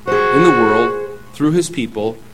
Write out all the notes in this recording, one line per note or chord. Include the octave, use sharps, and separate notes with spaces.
F#4 G#4 C5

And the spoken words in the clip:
in the world, through his people,